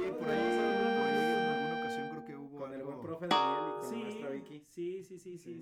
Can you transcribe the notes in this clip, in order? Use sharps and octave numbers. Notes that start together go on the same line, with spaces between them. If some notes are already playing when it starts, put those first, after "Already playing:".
A#3 G5
F#4 G#4 A#4 D5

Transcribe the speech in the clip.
por ahí, por ahí nosotros, en ¿no? alguna ocasión creo que hubo Con el algo- buen profe Daniel y con sí, la maestra Vicky. sí, sí, sí, sí, Sí.